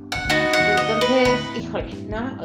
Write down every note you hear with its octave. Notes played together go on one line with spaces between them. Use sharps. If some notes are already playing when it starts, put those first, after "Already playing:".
F#5
B3 D#4 F#4
F#5
D#5
B4
B4